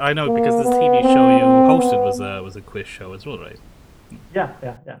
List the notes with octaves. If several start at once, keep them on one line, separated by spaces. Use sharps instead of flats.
A#3
B3
C4
C4
B3